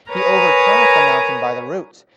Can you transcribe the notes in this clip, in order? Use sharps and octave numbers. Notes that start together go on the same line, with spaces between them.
A#4 B4 C#5 G#5 A#5 D#6